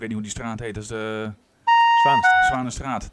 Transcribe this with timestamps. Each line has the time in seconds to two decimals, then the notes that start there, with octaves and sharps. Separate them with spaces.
1.67 A#5
2.24 F#5